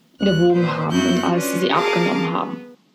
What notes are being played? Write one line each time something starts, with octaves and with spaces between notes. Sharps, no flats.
D#2 F#6
A#2 B4 C5
F#2 E4 F#4 F#6 G6
C#4 D4 F4 B4
F#4 G#4 A#4 F5 A5 D6
B3